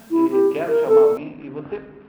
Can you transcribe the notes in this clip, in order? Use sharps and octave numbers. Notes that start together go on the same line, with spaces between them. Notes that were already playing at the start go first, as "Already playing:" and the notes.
E4
G4
A#4
A4